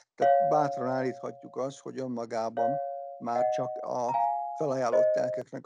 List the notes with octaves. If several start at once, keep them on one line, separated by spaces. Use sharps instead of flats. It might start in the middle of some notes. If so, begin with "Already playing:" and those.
C#5 F5
C#5 F5
D#5 F#5
A#5
F5 G#5
C5 D#5